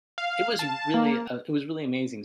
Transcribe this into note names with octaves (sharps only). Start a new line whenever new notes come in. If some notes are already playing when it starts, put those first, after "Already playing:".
F5
A5
A#3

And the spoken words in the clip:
It was really uh, it was really amazing.